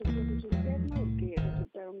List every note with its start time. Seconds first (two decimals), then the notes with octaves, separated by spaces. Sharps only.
0.04 C#2 E3 F3 A#3
0.52 E2 F3 F#3 G#3
0.92 C2 A2
1.36 D1 G#1 D#3